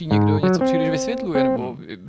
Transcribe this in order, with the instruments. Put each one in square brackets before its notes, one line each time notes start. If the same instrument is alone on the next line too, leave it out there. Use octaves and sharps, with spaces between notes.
[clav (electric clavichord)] G#2
F#3
C4
C4